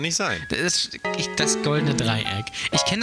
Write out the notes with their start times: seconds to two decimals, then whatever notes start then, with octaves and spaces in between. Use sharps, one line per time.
0.29 G#6
1.04 F#3 G#4 D#5 A#5 D#6 B6
1.39 A3 F#4 G4 A4
1.77 E3 A3 A#3
2.25 G5 E6
2.72 C#5 D#5 F5 G#5 B5 C#6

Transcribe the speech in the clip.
nicht sein. das, ich, das goldene Dreieck. Ich kenne